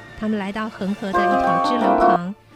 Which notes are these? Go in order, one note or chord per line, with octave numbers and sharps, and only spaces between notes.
F4 C5 D5 D#5
C4 G4 D#5
G5 C#6
D4
A3 A#3 C4 E4
F4 F#4 E5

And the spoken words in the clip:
他们来到恒河的一条支流旁，